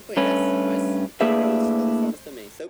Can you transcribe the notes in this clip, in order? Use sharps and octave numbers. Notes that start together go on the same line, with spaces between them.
G2 A3 C#4 B4
A2 A#3 D4 G#4 B4 E5